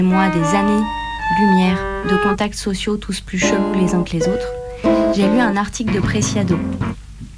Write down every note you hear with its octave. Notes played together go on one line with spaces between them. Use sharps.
D#4
D4
A#5
A5
G3
G#4
G3 G#3 D4 F4 G#4
B4 F#5
G#3 A3 C4 D#4 E4
F3 D4
B1 A#2 E3 F#3
G#2 C#3 F#3 A3
G#2 C3 D#3 G3
F2 G3 A3 C4
F#2 A2 D3 A#3